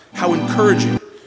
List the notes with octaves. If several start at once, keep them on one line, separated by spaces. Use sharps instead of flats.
A#2 G3 B3 D4 G5